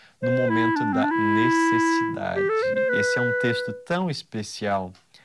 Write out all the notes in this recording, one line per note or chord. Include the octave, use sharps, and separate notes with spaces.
C5
E4
D4
C4
D4
E4
G4
A4
C5
C5
B4